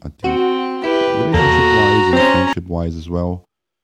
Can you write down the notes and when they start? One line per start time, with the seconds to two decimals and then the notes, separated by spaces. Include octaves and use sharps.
0.24 C4 F#4
0.84 E4 G4 B4
1.34 E2 A#3 F#4 A4 A#5
2.13 C4 C#4 C5 A#5